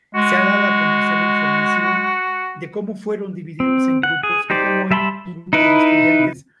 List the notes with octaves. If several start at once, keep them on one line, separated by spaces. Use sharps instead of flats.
G#3 F#4
C4
F#5
G#4
D#4 G4 C5 D5
G3 E5 A5 B5 C6
D#4 E4 B4